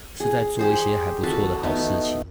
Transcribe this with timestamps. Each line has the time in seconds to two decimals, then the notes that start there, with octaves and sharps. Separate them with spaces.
0.20 G#4
0.59 G4 G#4 C5
1.23 F#4 A4 B4
1.63 A3 B3 D#4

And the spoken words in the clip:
是在做一些还不错的好事情。